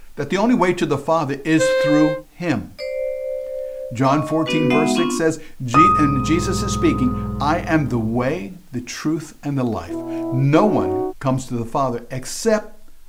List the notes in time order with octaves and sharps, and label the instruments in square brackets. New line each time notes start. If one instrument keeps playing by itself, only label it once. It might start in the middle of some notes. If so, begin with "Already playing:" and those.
[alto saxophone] C5
[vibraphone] C5 D5
D#5 C#6
B3 D4 F#4 B4
G#3 B3 D#4 F#4 E5 F#5
B3 C4 D4 F4 C#6
[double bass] B1 G#2 [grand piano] D#6
[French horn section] B2 E4
C#4 D#4 F#4